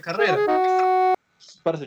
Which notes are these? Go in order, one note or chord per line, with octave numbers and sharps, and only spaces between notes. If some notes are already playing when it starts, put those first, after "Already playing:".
G#4
F#4
G#4
D#4 F#4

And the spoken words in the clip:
carrera? Parce,